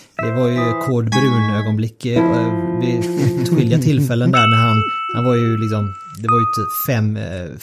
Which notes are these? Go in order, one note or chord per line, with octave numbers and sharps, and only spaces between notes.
C5 E5
E3 D#6 B6
G#3 D#4 G#5 C#6 G#6 B6
F3 E4
E6 C#7 E7 F#7
D#6